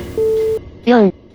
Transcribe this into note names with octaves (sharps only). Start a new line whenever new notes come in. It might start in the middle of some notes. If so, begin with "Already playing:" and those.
A4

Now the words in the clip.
4.